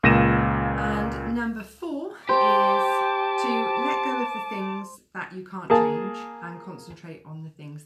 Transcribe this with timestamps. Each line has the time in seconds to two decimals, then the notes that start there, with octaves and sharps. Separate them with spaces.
0.03 C#2 A#2 A#6 D#7 E7
2.29 G4 C5 A5 D6
5.70 A#3 G#4 A5